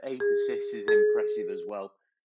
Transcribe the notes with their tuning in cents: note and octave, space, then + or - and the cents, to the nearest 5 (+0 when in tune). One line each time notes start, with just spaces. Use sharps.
G#4 -30
G#4 +30